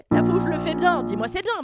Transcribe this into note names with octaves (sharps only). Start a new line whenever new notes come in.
A#1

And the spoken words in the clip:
La fois où je le fais bien, dis-moi, c'est bien.